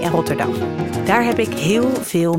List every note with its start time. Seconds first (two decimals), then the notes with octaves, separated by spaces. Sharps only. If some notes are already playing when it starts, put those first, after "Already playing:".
Already playing: F3 B4
0.10 A#2 G#4
0.27 A#2 G#4
0.44 A#2 F#4
0.61 D#3 F4
0.78 F2 F4
0.95 D#3 F4
1.12 F#3 F4
1.30 F3 D#4
1.46 A#2
1.52 C#4
1.63 F3
1.74 D#4
1.81 A#2 C#4